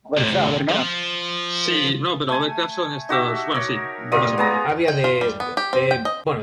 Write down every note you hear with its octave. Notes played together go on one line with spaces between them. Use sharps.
D2 C3
F3
A3 G#5
D#4 F#4 G4 E5
A#4 C#5
G3 F4 A#4 D#6
B3 G#4 A#5
G5
F4
G3
B3
G4
C4
G5
D#5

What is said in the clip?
Overcraft, Eh. Sí, no, pero Overcraft son estos, bueno, sí, Bueno, más o menos. Había de, de- bueno,